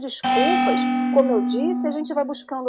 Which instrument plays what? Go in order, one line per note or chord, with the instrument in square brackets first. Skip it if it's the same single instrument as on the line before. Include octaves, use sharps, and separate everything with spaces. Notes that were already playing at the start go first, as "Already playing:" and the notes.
[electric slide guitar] B3 G5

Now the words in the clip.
desculpas, como eu disse, a gente vai buscando